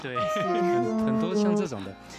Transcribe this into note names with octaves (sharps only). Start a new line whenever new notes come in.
D#5
F4
A3
G#3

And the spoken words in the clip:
对很很多像这种的，